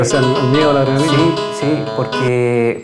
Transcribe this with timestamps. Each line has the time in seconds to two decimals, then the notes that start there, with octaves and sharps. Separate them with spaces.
0.10 G#3 F#4
0.23 E4
0.36 G#3
0.54 D4
0.61 A2 E4
0.86 A2
0.99 E4
1.08 G#3 D4
1.19 E4
1.37 G#3 E4
1.62 A2
1.87 A2
2.13 G#3 B3